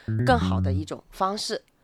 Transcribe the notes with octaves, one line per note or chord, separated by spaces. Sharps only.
A2
B2
E2
F#2